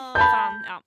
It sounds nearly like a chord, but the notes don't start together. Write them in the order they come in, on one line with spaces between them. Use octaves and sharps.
G6 A5 B5